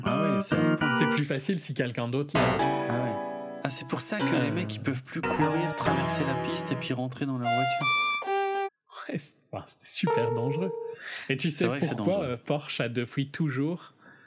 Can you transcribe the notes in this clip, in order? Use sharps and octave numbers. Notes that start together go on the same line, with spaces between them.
G3 D#5
D#3 F3 A#3 D#4
A#3 G4 A#4 B4
B1 C3 A4 B4 E5
C#3 G3 B3 E4 G#5
C3 C#4 B4
F#2 B3 A#4 E7
D#3 D4 A#4 G#5
F#2 E3 D#4 G#4
F5
D6
G4
A4 A#4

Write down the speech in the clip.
Ah ouais, c'est à ce point. C'est plus facile si quelqu'un d'autre l'aide. Ah ouais. Ah, c'est pour ça que les Euh. mecs, ils peuvent plus courir, traverser la piste et puis rentrer dans leur voiture. Ouais, c'était super dangereux. Et tu sais pourquoi euh, Porsche a depuis toujours